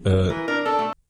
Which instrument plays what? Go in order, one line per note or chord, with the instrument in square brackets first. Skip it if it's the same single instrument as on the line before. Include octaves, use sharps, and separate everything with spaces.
[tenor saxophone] E3 [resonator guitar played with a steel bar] A#4
[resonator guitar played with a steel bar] D4 [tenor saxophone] A#4
[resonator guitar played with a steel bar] D4 [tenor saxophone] A4
[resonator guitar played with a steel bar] A3